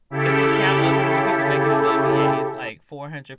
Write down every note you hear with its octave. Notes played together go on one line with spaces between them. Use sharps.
C#3 E4 G4 A4